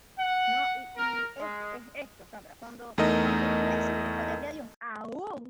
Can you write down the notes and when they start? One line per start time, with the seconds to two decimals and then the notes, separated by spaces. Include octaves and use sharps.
0.17 F#5
0.96 A#4
1.38 G#3
2.98 E2 A3 D#4 A#4 D#5